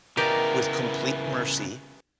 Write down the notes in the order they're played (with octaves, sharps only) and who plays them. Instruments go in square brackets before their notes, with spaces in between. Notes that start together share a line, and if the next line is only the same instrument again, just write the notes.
[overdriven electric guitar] C#3 B3 [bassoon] E3 [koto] G4 D5 D#5 [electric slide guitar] A#4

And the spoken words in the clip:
With complete mercy